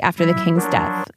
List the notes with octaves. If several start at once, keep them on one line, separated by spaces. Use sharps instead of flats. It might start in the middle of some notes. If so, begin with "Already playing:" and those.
F3 F#3 E4 E5
F3 F#3 D4 A#4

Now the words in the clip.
after the king's death.